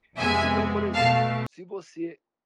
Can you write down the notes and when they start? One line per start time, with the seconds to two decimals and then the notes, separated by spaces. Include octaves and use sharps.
0.17 F2 C3 G#3 B3 E5 G#5
0.94 B2 A3 F5 A5